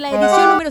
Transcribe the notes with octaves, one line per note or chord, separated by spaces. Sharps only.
G#3
F#5
G4